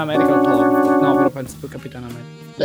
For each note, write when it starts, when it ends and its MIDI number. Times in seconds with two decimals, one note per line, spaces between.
0.15 1.27 61
0.15 1.27 62
0.15 1.27 66